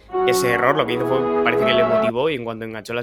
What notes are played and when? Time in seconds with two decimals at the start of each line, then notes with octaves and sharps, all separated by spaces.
0.11 F#3 C#4 F#4
0.85 E3 B3 G#4
1.60 F#3 A3 C#4 E5